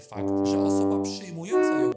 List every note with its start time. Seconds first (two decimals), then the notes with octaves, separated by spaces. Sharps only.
0.16 G2
1.52 D#4 F#4